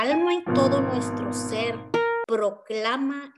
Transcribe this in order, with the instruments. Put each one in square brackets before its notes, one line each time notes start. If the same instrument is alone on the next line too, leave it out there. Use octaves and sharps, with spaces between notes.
[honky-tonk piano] G#5
G#1 B2 F3
[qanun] A#4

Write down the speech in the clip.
alma y todo nuestro ser proclama